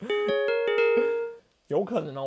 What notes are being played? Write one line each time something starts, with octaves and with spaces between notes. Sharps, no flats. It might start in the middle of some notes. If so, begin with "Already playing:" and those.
G#4
C#5
A#4
G#4
A#4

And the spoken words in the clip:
有可能哦。